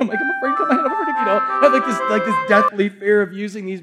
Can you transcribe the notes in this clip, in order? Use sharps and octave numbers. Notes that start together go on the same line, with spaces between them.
G5
D5
E6
A5
C4
G4
E4
C5
C5
D5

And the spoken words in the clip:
I'm like, I'm afraid to cut my hand. I'm afraid you know, I have like this, like this deathly fear of using these